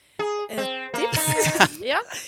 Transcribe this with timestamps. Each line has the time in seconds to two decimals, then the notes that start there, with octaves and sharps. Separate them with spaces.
0.19 G#4
0.58 C4
0.94 A#3
1.17 D#4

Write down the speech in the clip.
eh, tips. Ja.